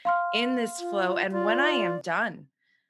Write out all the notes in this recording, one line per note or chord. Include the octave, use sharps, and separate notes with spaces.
F5 C6 F6
F4
F4 D5